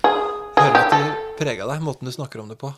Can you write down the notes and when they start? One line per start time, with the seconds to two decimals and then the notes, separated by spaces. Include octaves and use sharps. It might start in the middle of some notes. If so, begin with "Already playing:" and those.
0.04 G#4
0.57 G#4
0.75 G4
0.92 A4